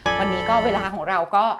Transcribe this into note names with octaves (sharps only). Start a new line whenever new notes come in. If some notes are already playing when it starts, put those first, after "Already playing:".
A#1 F#2 F3 A4 D5 G#5 B5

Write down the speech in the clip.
วันนี้ก็เวลาของเราก็